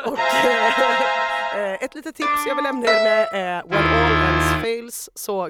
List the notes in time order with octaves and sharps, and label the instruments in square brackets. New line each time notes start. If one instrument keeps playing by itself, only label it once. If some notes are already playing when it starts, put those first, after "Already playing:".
[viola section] C5 E5 F5 G#5 A#5
[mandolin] D4
E5
[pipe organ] D#2 E4 F4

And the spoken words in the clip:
och eh, eh, ett litet tips jag vill lämna er med är When all else fails så